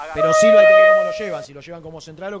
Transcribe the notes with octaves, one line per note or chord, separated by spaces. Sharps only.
D#5